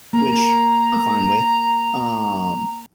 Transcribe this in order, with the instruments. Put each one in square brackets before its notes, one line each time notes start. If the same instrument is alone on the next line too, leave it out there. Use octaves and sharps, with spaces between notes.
[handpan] A#3 [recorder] A#5